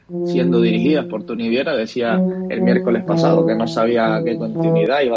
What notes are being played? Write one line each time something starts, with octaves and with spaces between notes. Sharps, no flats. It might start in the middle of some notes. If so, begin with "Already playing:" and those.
F3
F#3
F#3
E3
E3
E3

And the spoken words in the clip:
siendo dirigidas por Tony Viera, decía el miércoles pasado que no sabía qué continuidad iba